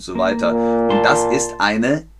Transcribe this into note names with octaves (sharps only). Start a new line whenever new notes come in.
A#3
A#2
A5 C6